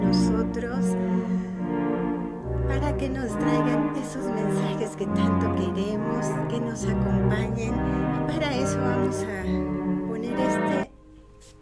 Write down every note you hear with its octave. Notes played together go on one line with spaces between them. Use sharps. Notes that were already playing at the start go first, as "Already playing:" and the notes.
Already playing: C2 A#2 F#3 A#3 D4
A2 F#3 A#3
D3 F3 A#3
C2 B2 G3
D#3 G#3 B3 D4
D#3 G3 B3
F#2 C#3 F3 G#3 B3
C3 D#3 G#3
C2 B2 G3 A#3
C2 C3 D#3 G3 B3
G2 D#3 G3
D2 D3 F#3
A2 E3 G3 B3 D#4